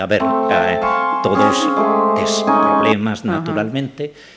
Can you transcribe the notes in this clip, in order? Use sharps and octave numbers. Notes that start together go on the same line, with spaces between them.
A3 C4
E5 A5
F5 G#5 C6 C#6
C4 C#4 G#4
G#3 A3 G4 C5
C#4 D#4 G#5